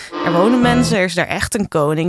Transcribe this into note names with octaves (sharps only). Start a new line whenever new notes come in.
D3 D#3 F3
E1 E3 F3 C5 E5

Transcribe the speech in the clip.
Er wonen mensen, er is daar echt een koning.